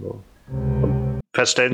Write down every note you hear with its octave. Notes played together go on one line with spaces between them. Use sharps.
C#2 C3